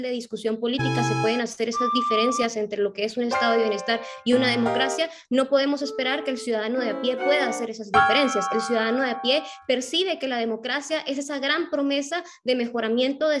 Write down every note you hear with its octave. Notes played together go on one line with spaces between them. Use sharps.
C3 E4 A4 G#5
D6
C5 D5 G5 C6 F6 C7
A#2
G4 A#4 D#5 F5
A4
C#4 E4 C5
D4 F#4 A#4 F#5
G5 C#6 E6 F6 G#6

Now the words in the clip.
de discusión política se pueden hacer esas diferencias entre lo que es un estado de bienestar y una democracia, no podemos esperar que el ciudadano de a pie pueda hacer esas diferencias. El ciudadano de a pie percibe que la democracia es esa gran promesa de de